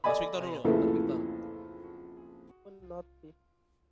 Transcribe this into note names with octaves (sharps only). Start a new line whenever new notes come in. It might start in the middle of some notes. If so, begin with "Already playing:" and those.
A4 D5 D#5 G#5 B5
A#1 F2 C#3 E3 A3 A4